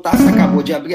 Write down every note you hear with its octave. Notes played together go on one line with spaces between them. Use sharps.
B3
C#4
F#3
A3
F#3